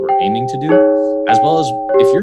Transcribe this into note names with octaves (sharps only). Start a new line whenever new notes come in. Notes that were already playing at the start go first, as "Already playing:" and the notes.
Already playing: G4 C5
G5
D#4 G#4 C#5
G5
G4 C#5